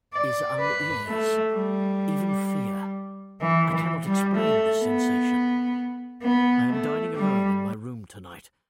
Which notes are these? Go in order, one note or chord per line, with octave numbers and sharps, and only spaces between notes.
D5
B4
A3
G3
E3
E3
G3
A3
B3
B3
A3
G3